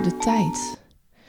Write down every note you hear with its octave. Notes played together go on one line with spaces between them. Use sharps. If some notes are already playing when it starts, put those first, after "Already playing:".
Already playing: B3 D4 F#4 A4 G#5
A5
A#5